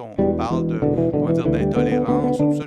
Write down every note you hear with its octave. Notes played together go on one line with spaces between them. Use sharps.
E1 E2 B2 G3
E1 E2 B2
E1 E2 B2 D3
E3
E1 E2 B2 D3
E3
D2 D3 E3
G3
D2 D3 B3
B3
D2 D3 B3
B3
D3 D4